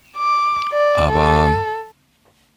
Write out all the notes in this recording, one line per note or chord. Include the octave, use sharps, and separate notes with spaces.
D6
D5
A4